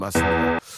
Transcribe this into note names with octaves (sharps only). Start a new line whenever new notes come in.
E2